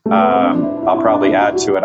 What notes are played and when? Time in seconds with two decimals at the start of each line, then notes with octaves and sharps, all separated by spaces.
0.06 A3
0.17 B3
0.29 C4
0.41 D4
0.62 E4
0.83 E4
0.94 E4
1.05 D4
1.15 D4
1.26 E4
1.41 F#4
1.55 F#4